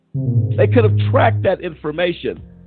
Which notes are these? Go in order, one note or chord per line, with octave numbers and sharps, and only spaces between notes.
C3
A#2
G#2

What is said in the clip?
They could have tracked that information